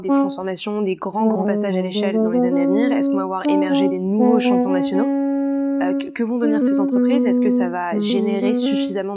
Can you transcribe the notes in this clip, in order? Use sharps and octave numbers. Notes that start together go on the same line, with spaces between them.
C#4
A3
F#3
G#3
F#3
G#3
A3
B3
C#4
D4
C#4
B3
B3
C#4
C#4
D4
B3
C#4
B3
G#3
B3
A3
B3
B3
C#4